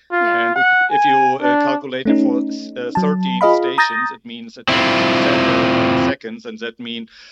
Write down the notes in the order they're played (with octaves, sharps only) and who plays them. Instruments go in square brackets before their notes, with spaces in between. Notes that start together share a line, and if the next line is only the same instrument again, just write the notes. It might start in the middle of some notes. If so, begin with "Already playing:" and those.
[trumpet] F4
F#5
G#5
D4
[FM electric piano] A3 C#4 D#4
F#3 A5
F4 G#4 D#5 F5 B5
A#5 D#6 G6 A6 A#6
[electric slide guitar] C4 E4 F4